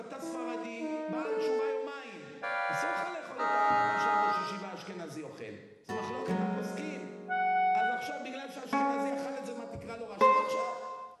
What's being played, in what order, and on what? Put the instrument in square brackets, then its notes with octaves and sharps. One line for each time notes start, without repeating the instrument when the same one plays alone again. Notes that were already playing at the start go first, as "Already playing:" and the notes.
[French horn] E4
D#4
A4
[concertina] B4 C#5 D5 F5 G5
C#4 D#4 G#4 E5 A#5 F6
[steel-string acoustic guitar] F#4 A4 B4
F#3 G#3 A#3
[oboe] F#5
[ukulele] C#4
C5